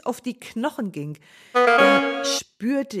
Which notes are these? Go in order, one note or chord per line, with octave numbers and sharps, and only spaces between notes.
B3
A#3
C#4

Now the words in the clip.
auf die Knochen ging, da spürte